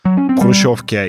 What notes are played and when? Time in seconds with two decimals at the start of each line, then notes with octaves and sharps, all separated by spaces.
0.05 F#3
0.17 C#4
0.29 C4
0.41 G3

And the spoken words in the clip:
в Хрущевке.